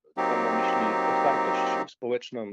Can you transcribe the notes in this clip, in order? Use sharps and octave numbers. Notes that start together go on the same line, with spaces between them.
F#3 A#3 C4 D#4 G4